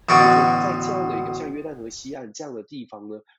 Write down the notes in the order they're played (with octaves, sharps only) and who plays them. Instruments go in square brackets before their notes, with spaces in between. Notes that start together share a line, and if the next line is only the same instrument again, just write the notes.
[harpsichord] A1 B2 D3 F#4 D5 C#6